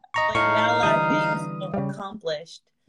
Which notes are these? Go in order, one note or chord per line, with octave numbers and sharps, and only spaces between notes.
D#5 A#5 C#6
A2 D#4 F5 C#6
D3 E3 G3 D#6
C#3 G3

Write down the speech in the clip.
like not a lot of things accomplished.